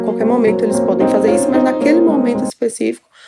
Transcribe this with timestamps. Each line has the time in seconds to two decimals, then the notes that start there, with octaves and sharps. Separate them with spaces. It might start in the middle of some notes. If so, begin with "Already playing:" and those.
Already playing: F#3 A#3
0.20 G#3 C4
0.47 F#3 A#3
0.69 C4
0.74 A#3 C#4
1.00 C4 D#4
1.28 C#4 F4
1.54 C4 D#4
1.81 A#3 C#4
2.07 G#3 C4
2.35 G#3 C4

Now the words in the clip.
qualquer momento eles podem fazer isso, mas naquele momento específico,